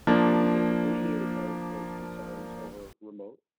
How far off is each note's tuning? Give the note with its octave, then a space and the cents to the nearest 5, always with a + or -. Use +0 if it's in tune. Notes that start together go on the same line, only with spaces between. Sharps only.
F3 +0 A#3 +0 D4 +0